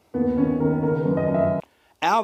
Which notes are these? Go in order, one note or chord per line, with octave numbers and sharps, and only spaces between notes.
D#2 B3
D#3 C#4
D#3 A#4
C#3 A#4
F#2 B4
D#5
F#2
E5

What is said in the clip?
Our